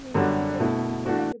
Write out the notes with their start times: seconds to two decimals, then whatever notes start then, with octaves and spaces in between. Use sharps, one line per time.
0.14 F#2 D3 G3 D4 F#4
0.60 B2 A3 E4
1.06 E3 A3 D4 F#4